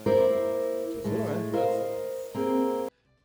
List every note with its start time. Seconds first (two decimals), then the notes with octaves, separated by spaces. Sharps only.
0.06 A#3 E4 A#4 C5 D5
1.04 A2 G#3 A3
1.53 A#4 C5 D#5 F5
2.34 A#3 C4 G#4